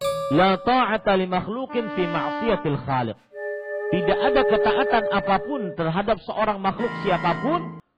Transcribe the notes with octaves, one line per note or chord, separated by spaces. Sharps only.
C#5 D6
D4
G#4 D5
E2 A3 E4 A#4 B5 C6